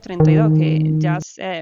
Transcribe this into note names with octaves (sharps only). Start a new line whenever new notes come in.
D#3